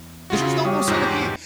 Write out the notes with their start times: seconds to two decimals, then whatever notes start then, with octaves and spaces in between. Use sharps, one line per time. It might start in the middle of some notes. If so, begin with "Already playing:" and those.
0.30 C#3 F4 F#4
0.65 G3 G4 C#5 C#6 D#6
0.88 E2 G#2 C3 F4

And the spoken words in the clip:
deixa eu te dar um conselho aqui.